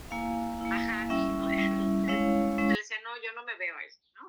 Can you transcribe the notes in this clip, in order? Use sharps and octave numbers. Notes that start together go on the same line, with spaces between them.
A#3 E4 F5 G#5
A#3 E4
G3 C#4 E4 E5 G5
G3 C#4 E4
G#3 C#4 E4 C#5 F5
G#3 C#4 E4